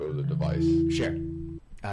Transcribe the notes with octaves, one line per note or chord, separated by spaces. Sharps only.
C#3
E3
E2
E4
E4